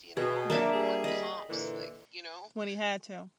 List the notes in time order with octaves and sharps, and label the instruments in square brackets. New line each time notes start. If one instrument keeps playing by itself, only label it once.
[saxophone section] B2 [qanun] G#4
[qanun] A#3 D4 E5
[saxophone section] G3 G#4
[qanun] D#5 B5
[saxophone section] A#2 D3 E3